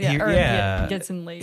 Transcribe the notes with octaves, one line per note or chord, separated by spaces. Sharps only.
D#4
C#2 A#2
B2
F#2
C4 D#4